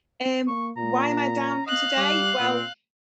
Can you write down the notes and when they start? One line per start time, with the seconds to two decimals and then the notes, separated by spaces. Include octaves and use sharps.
0.48 A#3 C#6
0.77 A#2 A#5
1.67 D#5 F5 F#6
1.97 G3 D6
2.40 A#2 C4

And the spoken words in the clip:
Um, why am I down today? Well,